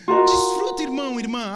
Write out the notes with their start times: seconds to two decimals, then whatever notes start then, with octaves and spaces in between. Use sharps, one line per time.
0.08 F4 F#4 A#4 D#5